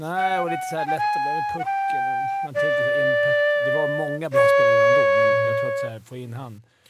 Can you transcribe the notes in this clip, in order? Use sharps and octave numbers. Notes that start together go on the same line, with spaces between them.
F#5
F#5
G#5
G5
G#5
F#5
G5
D5
C#5